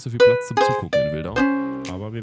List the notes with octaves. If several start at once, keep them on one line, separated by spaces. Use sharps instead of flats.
B4
G#4 C5
D5
C#4 D4 C5